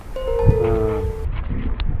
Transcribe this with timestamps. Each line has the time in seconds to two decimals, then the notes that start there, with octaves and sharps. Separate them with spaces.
0.16 C5
0.28 A#4
0.39 A5
0.50 A4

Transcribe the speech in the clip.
อ่า